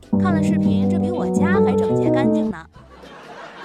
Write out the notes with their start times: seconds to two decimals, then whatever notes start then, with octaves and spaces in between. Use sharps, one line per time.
0.13 G2
0.29 D#3
0.48 G2
0.65 G2
0.83 B3
1.01 B3
1.18 F#3
1.36 G2
1.54 A4
1.71 A4
1.89 B2
2.06 D#4
2.24 A3